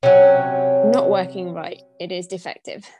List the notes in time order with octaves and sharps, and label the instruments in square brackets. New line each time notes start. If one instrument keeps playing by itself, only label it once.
[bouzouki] C3 F#3 C#4